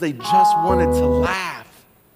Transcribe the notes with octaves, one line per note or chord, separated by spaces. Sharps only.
G#3 F#4
D#2 B3 B4